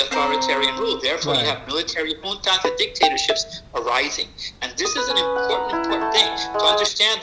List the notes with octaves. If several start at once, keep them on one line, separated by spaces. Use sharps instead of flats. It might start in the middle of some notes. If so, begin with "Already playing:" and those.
C4 C5 A#5
B4
G5
E5
D#6
B4
C#4
F#5
A#5
E4
A5
A3
G#5
F#5
G#3
G#4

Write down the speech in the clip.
authoritarian rule. Therefore, you have military juntas and dictatorships arising. And this is an important, important thing to understand